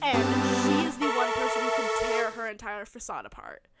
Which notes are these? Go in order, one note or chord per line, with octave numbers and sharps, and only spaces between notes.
G2 G3 B3 C4 G4 A5
A4 A#4 E5 C#6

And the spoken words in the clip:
And she is the one person who can tear her entire facade apart.